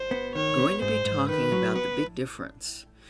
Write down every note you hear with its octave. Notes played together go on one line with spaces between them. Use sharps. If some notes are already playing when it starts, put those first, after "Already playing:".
Already playing: C5
B3
D#3 C#5
B3
G#2 C5
G#2
D#3 B4
F#3
B3 B4